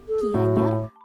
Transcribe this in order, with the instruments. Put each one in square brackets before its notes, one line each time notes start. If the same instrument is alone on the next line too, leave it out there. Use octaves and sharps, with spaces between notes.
[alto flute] A4
G#4
[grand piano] A2 [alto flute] F#4
[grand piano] A2